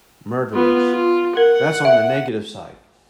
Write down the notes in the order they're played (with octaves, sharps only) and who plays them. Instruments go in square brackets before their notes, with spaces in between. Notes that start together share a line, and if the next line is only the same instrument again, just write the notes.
[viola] B3 F4
F4
[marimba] A#4 [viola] F#5
[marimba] E5